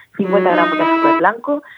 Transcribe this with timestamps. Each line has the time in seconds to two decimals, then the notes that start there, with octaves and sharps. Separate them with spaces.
0.24 F#3
0.52 D#4
0.81 E4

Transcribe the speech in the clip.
50 gramos de azúcar blanco,